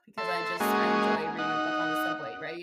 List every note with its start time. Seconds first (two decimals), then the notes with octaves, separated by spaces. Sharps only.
0.18 A4 E5 C6
0.60 G#3 A#3 C#4 F#4 G#4 D#5
1.38 D#4 F#5